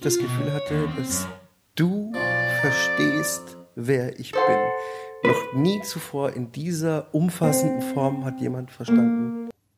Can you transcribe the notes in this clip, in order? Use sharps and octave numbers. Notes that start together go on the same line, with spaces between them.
F4
B2
C#5
D#2
C4
F#2
B1 F3 D5
F2 A#5
A4 C5 F#5
B4
C4
A#3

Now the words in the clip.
das Gefühl hatte, dass du verstehst, wer ich bin. Noch nie zuvor in dieser umfassenden Form hat jemand verstanden,